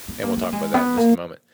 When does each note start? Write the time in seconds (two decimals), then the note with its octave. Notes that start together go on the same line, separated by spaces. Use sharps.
0.08 B3
0.23 A#3
0.37 A#3
0.53 G#3
0.74 B3
0.97 A#3